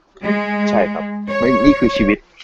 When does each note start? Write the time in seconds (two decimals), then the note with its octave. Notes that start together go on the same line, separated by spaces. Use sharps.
0.23 G#3
1.30 C#5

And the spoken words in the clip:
ใช่ครับไม่นี่คือชีวิต